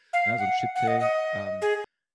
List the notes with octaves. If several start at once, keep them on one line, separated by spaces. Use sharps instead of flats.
F5
F#5
F#5
D#5
D#5
G#4